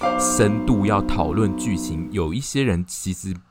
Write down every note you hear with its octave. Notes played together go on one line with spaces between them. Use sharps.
B1 C5 F5 D6